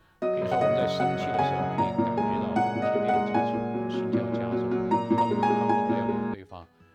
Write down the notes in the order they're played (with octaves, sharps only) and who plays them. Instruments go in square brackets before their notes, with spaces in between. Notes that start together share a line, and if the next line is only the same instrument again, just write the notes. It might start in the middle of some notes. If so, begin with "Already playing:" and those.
[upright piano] F#3 D#5
F#2
F#5
C#3 D#5
F#2
F#3 F#5
F#2
F#5
C#3 G#5
F#2
A#2 A#5
A#2
G#3 G#5
G#3
A#2 F#5
A#2
D#5
G#3
F#5
G#3
A#2 G#5
A#2
F#3
F#3
A#2
A#2
F#3
F#3
A#2 A#5
A#2
A#5
G#3
G#5
G#3
A#2 G#5
A#2
G#3